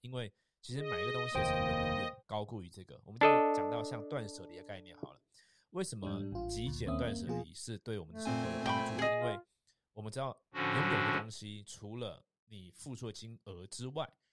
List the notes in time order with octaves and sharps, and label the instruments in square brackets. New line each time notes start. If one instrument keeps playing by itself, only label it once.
[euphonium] G#4 [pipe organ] D#5
[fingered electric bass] F1 D#2 [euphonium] A#3 [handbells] C5 G5
[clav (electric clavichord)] D4 A4 D#5
[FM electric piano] G#2 G3 D4
A1 F4
D2 A#2
D#2 A#3 C4 C#4 E5 D#6
A#3
B2 F3 F4 G#4
[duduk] A3
[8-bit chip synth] A#2 C4 G#5
[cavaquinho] G5 B5
G#4 D#5
[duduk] F4
[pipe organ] A2 D3 F3 C#4 D4 F#4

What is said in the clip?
因为其实买一个东西的成本呢，远高过于这个。我们就讲到像断舍离的概念好了。为什么极简断舍离是对我们的生活有帮助的？因为我们知道拥有一个东西，除了你付出的金额之外，